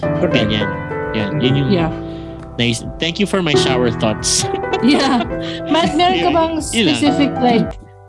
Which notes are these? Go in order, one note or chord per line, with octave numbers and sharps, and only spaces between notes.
E2 D3 D5
D5
C5
B4
A4
B4
F#4
G4
A2 E3
E2 B2 F#4
G4
B4
A4
B4
A2 E3 C5
E5
F#5
E5
F#5
G5
F#2 E3 F#5
G5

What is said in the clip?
Correct. Ganyan. Yan. Mhm. Yun yung Yeah. nice. Thank you for my shower thoughts. Yeah. Matt, meron ka bang specific like